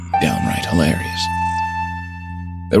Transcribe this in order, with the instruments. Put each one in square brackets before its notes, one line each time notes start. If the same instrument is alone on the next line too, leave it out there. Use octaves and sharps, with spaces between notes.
[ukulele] G5 [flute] A5